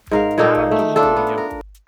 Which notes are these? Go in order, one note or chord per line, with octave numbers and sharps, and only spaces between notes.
G#2 A#4 F5
A#2 A#3 D#4 A4
A3
D4 F4 A4
B3
A#4